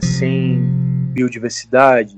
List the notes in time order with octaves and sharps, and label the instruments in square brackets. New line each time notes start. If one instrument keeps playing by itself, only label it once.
[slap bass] C3 F3